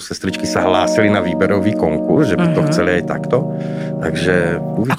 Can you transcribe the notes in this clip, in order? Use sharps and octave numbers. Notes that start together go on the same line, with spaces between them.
F#3 A#3 D#4
C3 D#3 F#3 A#3